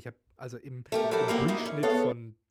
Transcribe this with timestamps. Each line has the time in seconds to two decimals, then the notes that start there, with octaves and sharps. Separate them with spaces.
0.92 A3 G4 A#4
1.11 F#3 E4 G4 A4 A#4
1.28 E3 F3 A#3 E4 F#4 G4
1.48 A#3 D#4 E4
1.66 C#4
1.83 G#3 B3 A4 C#5 F5 F#5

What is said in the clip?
Ich habe, also im, im Durchschnitt von,